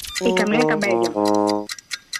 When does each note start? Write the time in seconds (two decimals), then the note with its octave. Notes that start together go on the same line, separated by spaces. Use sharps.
0.21 F#3
0.52 D#3
0.84 A#2
1.15 G#2